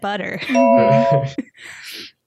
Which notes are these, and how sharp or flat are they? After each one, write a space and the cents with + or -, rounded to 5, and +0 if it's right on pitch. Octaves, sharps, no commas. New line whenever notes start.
C#5 +0 E5 +45 B5 -20